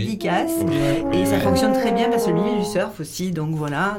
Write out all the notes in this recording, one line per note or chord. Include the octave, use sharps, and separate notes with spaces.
E4
C#4
C4
A#3
G#3